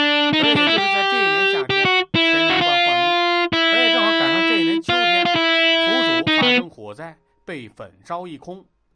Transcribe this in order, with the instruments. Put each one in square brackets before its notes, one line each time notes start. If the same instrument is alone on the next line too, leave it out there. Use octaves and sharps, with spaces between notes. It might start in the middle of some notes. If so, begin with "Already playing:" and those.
Already playing: [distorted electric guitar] D4
D#4
D4
D4
E4
G4
G4
F#4
E4
F#4
F4
E4
F4
F4
E4
D#4
B3